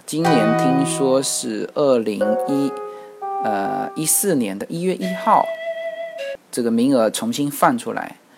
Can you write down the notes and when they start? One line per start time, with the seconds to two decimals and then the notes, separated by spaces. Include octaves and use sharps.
0.25 E3 F#4 G4 B4 D#5
2.21 F#3 C5
2.49 G#4
3.22 G4
5.02 E5
6.18 C#5